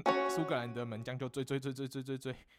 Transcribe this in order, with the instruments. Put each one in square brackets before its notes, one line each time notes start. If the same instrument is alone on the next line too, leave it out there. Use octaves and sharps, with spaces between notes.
[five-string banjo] C#4 F#4 C#5